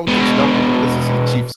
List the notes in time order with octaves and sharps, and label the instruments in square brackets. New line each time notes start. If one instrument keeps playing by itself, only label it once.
[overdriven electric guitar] B2 G#3